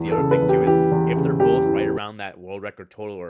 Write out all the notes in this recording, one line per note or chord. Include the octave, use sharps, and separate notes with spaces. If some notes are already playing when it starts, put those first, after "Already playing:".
Already playing: E2
A4
C#3
B4
E2
G4
E3 G4
E2
C#3
E2 G4
E3